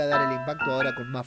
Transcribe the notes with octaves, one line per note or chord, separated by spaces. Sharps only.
E5 B5 E6 G6 A6
A#5 F6 E7
F6 G#6 D7 D#7